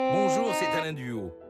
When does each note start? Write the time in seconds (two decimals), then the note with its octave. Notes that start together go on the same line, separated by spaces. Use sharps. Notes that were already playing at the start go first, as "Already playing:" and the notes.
Already playing: C4
0.48 D#4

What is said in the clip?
Bonjour, c'est Alain Duo.